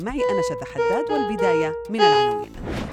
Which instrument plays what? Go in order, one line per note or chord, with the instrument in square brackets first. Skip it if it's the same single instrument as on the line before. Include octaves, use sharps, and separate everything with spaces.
[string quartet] B4
A#4
G#4
A#4
G#4